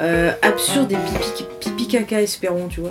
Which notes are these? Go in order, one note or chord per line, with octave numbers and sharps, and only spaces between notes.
A#4
F4 A#4 B4 D#5 F5 C6
C#3 F#3 G3
E3 G3 E4 F#4 E5 F5
F#4 A#4 C5 D#5 E5 G#5
G#3 F4 G4